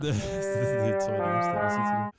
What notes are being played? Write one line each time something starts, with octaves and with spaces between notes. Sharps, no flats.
G3
F3
G#3